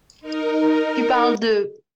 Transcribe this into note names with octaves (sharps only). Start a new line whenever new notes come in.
D#4 A#4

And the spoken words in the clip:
Tu parles de